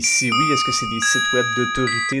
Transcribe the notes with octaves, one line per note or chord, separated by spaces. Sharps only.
D7
D#6
G#6
B6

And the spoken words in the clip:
si oui, est-ce que c'est des sites web d'autorité